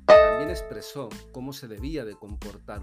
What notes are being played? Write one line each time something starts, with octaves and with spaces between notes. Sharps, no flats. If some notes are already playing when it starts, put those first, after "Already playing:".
A4 D#5 E5